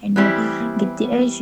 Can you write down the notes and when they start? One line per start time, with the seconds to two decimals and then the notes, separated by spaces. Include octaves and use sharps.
0.16 E3 G3 G#3 C4 E4 G4
0.38 A3
0.61 A#3
0.83 B3
1.04 B3
1.12 A#3
1.19 B3